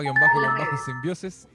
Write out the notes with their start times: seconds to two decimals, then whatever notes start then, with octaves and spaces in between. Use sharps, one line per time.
0.06 G#5
0.16 A6
0.27 A#5
0.37 D6
0.48 E6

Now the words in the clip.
guion bajo guion bajo simbiosis